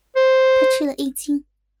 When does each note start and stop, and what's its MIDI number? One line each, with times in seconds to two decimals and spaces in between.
0.16 0.78 72